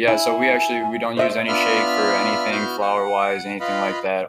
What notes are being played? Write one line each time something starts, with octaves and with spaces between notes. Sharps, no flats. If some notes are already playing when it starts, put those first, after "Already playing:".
E4 G#5
C5 D#5 E5
B3 D4 F4 E5 B5 F6
B3 E4 F#4 F6 G6
F#5
F4 B4 D#5 F5 B5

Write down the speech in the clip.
Yeah. So we actually we don't use any shake for anything flour wise, anything like that.